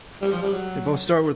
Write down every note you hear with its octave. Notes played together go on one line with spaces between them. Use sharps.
G3
F3
G3
F#3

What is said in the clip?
They both start with